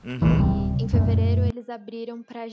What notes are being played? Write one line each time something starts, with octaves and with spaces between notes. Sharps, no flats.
D1 A#1 D#2 E3
D1 C3 G3
F#2 A#2 A3